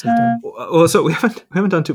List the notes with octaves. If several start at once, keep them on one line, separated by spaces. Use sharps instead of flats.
A#3